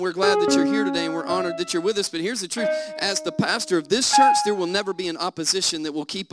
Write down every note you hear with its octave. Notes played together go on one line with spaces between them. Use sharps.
G#4
C#4
E5
D#4 G6
G#5 F6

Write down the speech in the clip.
We're glad that you're here today, and we're honored that you're with us. But here's the truth. As the pastor of this church, there will never be an opposition that will keep